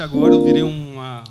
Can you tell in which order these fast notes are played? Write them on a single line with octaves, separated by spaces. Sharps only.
C4 D4 A#3 A#4 F4